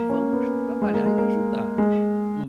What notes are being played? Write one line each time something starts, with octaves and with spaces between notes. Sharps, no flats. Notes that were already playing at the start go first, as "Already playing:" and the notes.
Already playing: A#3
C#4
B3
G#3
A#3
G#3
A#3
G#3